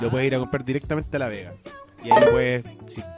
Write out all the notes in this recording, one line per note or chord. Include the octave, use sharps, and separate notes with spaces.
A5
D#5
D5
A#4